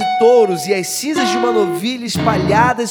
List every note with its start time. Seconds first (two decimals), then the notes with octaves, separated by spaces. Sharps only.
0.01 F#5
1.16 F4 F#5
2.15 F2 D3 D#4